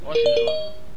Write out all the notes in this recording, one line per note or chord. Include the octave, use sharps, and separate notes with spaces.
A#4
D5
A#4
D#5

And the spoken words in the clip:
osim zlo.